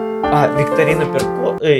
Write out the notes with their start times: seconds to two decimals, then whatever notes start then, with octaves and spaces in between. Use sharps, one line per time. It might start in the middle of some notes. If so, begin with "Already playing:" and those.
Already playing: A3 G4 F5
0.23 D4 G5
0.55 D4 D5
0.72 C5
0.88 F3 A4
1.20 G4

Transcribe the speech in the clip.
а, Викторина Перко, э,